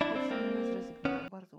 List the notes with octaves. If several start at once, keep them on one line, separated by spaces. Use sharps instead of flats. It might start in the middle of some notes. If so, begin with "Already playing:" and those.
D4 E4
C4 D4
A#3 C4
B3 C#4